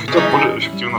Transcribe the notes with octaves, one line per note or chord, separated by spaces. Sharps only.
C#3 E3 D#4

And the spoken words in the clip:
хотят более эффективно